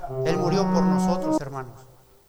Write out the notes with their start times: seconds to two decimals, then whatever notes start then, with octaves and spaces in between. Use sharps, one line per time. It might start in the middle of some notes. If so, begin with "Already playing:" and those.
0.08 C3
0.27 D#3
0.46 F#3
1.21 D#4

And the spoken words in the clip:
Él murió por nosotros, hermanos.